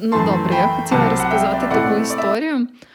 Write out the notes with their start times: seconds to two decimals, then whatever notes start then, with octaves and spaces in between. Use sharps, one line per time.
0.12 F#2 E3 A3 A5 C6
0.51 G5 B5
0.91 C2 C3 F#3 C4 F#5 A5
1.20 F#5
1.30 E5 G5
1.53 D5
1.62 E5
1.71 B2 A3 C4 E4 D5 F#5
2.10 D5
2.18 E5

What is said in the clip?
Ну добре, я хотіла розказати таку історію.